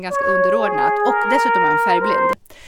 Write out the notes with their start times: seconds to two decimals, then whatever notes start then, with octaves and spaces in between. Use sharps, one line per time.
0.10 C#5
0.58 G#4
1.07 A#4
2.01 C5